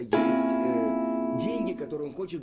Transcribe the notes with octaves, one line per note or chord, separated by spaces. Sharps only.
A#3 C4 C#4 E4 F4 G#4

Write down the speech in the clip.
есть э, деньги, которые он хочет